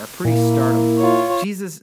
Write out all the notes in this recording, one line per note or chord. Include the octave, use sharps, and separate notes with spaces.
A#2 A#3 E4
F4 C#5